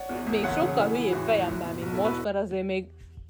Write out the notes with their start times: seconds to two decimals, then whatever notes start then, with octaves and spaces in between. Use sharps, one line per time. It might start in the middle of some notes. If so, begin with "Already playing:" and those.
Already playing: C#5 F#5
0.09 E2
0.27 E1
0.44 F#1 C#5 F#5
0.61 C#3
0.78 E3
0.95 E3
1.12 A1 F#4
1.30 A2
1.47 F#1
1.64 B2
1.81 B1 F#4
1.93 E4 A4
1.98 B1
2.04 F#4 B4